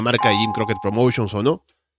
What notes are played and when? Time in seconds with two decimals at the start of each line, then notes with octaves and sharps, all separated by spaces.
0.18 G5 G#5 C6